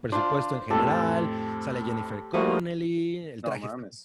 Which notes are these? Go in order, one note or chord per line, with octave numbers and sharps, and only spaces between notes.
D4 F4 C5
F2 A2 G4 A4
G3 A3 A#3 D#4 F#4 D#6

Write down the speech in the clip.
presupuesto en general. Sale Jennifer Connelly, el No traje está mames.